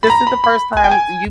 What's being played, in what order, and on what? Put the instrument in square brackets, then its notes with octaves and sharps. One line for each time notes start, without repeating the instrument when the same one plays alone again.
[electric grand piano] B5
A#5
B5
B5
G#5
G5
G#5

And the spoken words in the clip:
this is the first time you